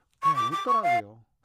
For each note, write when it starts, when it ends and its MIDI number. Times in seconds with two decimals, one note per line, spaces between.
0.23 0.33 85
0.35 0.47 86
0.52 0.63 86
0.67 0.79 85
0.83 0.96 77